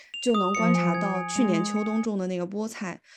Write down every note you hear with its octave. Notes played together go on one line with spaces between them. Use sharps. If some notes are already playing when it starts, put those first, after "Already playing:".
F7
D#6
F3 C#7
G#5
G#6
G#5
G#3 F7
D#6
C#7